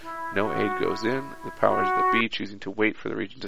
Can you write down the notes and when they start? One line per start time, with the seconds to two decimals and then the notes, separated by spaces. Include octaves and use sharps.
0.02 E4
0.36 E4
0.42 F#4
0.84 E4
1.66 F#4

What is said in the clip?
No aid goes in, the powers that be choosing to wait for the region to